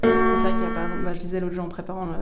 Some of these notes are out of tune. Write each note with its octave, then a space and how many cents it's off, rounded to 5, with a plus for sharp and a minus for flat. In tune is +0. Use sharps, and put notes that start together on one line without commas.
A3 +45 F#4 +0